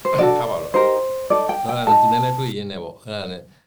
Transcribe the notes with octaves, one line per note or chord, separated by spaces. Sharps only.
C5
D4 F#4 A4 D5
D#4 G4 A#4 C5
D#4 A4 D5
G5
G5
D#4 A4 A5